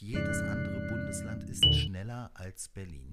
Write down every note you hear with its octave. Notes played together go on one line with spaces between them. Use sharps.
F2 G#2 C#3 D5 F#6 C7
D#2 A#2 D3 F#7